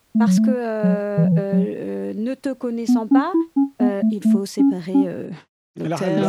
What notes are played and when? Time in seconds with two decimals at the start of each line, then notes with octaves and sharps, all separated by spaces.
0.15 A3
0.27 F#3
0.38 A3
0.83 F#3
1.17 E3
1.25 F#3
1.32 E3
1.52 F#3
2.88 B3
3.11 C#4
3.34 E4
3.56 C#4
3.80 B3
4.02 A3
4.25 A3
4.59 C#4
4.94 C#4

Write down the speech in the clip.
Parce que euh, euh, euh, ne te connaissant pas, euh, il faut séparer euh,